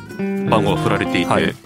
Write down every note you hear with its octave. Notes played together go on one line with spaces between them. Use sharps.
G3
D#3
F4
C4
G3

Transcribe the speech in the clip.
番号が振られていて、はい。